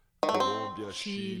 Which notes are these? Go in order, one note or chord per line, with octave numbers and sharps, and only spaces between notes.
D#3
A3
F#3
C4